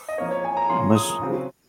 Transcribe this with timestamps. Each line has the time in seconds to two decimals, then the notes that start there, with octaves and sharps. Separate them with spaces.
0.09 D#5
0.18 F3 A#3 C#4 C#5
0.31 C#5
0.45 G#5
0.57 A#5
0.70 F3 A#3 C#4 C6
0.95 D#6
1.21 C#3 F#3 C4